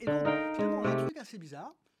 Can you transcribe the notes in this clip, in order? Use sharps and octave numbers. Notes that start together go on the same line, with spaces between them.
D3
D#4 A#4 F5 G5
G#3
C3 A3 G4